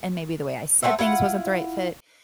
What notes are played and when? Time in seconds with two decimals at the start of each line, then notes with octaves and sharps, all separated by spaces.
0.82 A3 C4 F#4 E5
0.99 E4 F4 F#5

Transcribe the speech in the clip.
And maybe the way I said things wasn't the right fit.